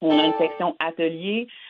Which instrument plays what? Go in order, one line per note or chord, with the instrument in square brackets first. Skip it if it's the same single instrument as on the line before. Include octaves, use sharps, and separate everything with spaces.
[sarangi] A4 [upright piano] D5 G5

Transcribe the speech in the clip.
On a une section atelier.